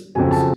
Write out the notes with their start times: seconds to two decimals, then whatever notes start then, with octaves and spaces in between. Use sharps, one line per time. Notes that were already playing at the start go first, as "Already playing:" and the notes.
0.15 F2 C#3 F#3 G#5
0.31 A5